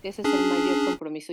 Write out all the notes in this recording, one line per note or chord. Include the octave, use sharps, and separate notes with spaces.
C#4 D4 G#4